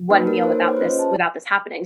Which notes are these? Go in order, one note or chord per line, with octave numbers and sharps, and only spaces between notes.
A#3 D#4 F#4 B4
A#4
C5
C#5
C5
B4
C#4 F4 G#4 C5
D#5
A5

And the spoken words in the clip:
one meal without this, without this happening.